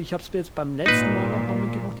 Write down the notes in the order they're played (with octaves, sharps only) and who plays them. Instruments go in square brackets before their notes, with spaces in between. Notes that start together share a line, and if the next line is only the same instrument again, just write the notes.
[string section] G#1 A#2 [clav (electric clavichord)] D#4 B4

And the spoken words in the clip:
ich habe es jetzt beim letzten Mal nochmal mitgemacht,